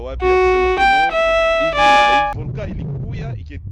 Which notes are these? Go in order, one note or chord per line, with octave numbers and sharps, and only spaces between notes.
F#4
G5
E5
D5 G#5